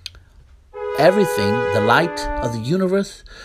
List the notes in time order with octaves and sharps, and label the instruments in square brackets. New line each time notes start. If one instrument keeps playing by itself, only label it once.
[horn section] G#4 [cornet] B4
[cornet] D4